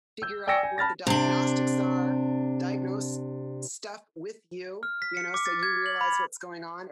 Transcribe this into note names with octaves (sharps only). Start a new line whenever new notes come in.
E6 G6
D5 G5 G#5 E6 A#6 C#7
G#5
A5 B5 F6 A6 A#6
C3 D4
F6
B6
C#7
D6
A6
G#6
F#7
B5